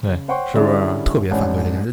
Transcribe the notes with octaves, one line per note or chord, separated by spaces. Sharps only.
C#3
C5 C#5 F#5 G5 C6 C#6
D3 G3 C#4 D4 E4 G#4
A1 G#2 D4 F#5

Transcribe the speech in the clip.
对，是不是？特别反对这件事。